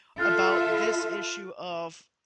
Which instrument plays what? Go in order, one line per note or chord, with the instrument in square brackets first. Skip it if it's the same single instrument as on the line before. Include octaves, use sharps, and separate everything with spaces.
[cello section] F4 A4 E5 [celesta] F6 F#6 A6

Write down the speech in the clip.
about this issue of